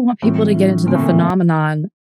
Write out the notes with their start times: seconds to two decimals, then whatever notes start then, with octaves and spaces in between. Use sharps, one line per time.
0.22 A2 E3 G3 C4 F4
0.55 A2 G3 D4 F4
0.86 A#2 D3 A3 C4
0.95 A2
1.04 A#2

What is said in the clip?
want people to get into the phenomenon